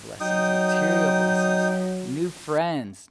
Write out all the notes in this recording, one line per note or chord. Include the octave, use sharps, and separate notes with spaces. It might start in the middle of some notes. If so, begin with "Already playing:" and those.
F#3 D#4 G5 D#6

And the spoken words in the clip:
blessings, material blessings, new friends,